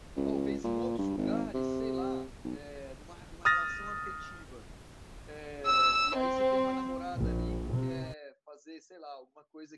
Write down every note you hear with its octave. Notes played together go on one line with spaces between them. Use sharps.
C#2
A#2
G2
G#1
C3
B1
D#6 F6 A6 A#6
E6
C4
A#1
C3